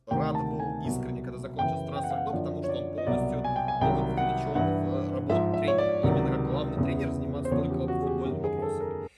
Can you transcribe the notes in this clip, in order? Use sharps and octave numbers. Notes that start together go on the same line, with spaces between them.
D2 C3 D#3 G5
A5
G#5
C2 B2 F#3
F#2 C#3 E3 G5
G5
F#5
F5
F#5
F#2 D3 F3 D5
C#5
D5
D#5
C2 B2 F#3 D5
G#5
G5
G#5
C2 C3 D#3 F#3 G5
F#5
G2 E3 F#5
G#2 F3 E5
E5
C#5
D5
C#2 C3 D#3 F#3
E2 C#3 E3
C5
E2 C#3 F3 C#5
G4
F#4
G#4
G4
F#2 D#3 F#3 G4
G#4
A4
A#4